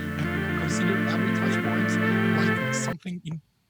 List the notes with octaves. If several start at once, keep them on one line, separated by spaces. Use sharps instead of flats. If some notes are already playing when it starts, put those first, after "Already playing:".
Already playing: F2 D3 A3
F4
G4
F4
A2 F3 A3 D4
F4
D4
C4
G4
F4
A2 F3 A3 D4
A4
G4
A4
C3 A3 C5